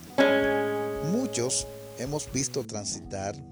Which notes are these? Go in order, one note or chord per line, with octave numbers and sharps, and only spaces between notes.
G#3 C#4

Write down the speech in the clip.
Muchos hemos visto transitar